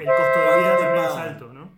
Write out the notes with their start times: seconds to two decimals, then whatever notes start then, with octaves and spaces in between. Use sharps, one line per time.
0.05 C5 E5